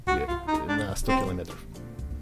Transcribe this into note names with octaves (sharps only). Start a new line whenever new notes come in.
F#4
F4
D#4
D4
C4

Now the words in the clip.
э, на 100 километров.